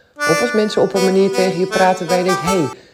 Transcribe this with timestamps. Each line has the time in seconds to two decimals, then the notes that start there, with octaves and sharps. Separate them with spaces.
0.19 D4
0.95 B3
1.33 B3
1.71 A3
2.09 B3
2.28 G4
2.47 A4